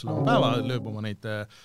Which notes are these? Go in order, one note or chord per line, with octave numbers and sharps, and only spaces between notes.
D#3
C#3
C4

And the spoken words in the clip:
selle oma päeva, lööb oma neid äh,